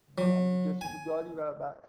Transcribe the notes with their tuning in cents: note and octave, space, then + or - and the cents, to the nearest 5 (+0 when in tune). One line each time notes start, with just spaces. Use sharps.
F#3 -30
G#5 +10